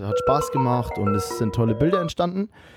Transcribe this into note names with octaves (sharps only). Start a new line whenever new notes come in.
B4
A#4
C6
A#5
D#5
F#5
A#4
F4
D5
D5
D6